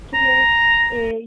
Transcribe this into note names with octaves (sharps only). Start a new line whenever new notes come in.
A#5